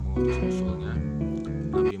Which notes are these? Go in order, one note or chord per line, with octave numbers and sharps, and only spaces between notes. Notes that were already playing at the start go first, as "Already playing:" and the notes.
Already playing: C2
B3 F#4
F#3
D#2
D2
E3
D2
F#4